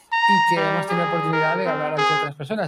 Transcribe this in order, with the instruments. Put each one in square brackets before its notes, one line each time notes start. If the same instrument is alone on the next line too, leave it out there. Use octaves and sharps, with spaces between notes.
[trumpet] A#5
G3
G#4
A#4
C4
G#4